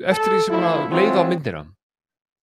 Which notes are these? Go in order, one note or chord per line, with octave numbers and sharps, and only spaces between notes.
A4
A1 F3 E4
E3 F#3 G#3 C4 F4